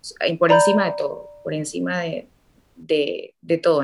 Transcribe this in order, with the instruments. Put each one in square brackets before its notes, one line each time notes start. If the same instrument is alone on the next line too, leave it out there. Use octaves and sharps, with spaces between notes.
[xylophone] D5 A#5 B5 G6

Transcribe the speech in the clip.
por encima de todo, por encima de, de, de todo.